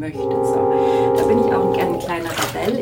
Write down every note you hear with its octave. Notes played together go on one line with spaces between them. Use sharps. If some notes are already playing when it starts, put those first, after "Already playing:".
C4 C#4 G4 G#4 A#4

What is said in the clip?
möchte. So, da bin ich auch gerne ein kleiner Rebell.